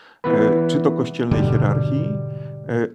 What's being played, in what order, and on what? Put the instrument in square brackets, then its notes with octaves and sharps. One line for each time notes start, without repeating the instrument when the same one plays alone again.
[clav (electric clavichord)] E3 B3 B4
[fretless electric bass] G#2 B2 D3 [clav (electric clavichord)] G3